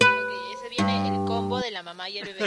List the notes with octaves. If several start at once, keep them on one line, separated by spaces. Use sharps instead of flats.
B4
G2